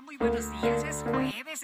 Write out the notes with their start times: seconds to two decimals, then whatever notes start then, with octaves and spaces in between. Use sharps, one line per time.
0.20 D2 A#3
0.63 D3 A#3
1.06 D3 A#3
1.13 C4